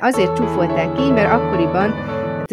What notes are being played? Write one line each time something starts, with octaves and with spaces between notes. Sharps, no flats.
E2 A4 C#5
E4 G#4
D3
C#5 E5
E2 A4 C#5
E5
D5
A4 C#5
D3
C#5 E5
G#2 B4 D5
D5
A4 C#5
E3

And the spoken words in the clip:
azért csúfolták így, mert akkoriban, hát